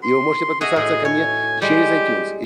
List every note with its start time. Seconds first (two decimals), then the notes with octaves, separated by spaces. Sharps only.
0.03 C6
0.61 F#4 G#4 D#5 E5
0.76 A2 G#4
1.05 C#5 G#5
1.62 G3 G#3 G4